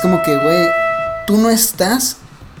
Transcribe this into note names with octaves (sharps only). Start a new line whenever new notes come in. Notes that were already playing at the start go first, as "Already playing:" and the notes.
Already playing: E5